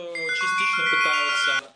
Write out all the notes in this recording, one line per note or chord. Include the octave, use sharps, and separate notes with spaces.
C7
F#6
C#6
D7
F6
B6
D#7
F7
F6
F#6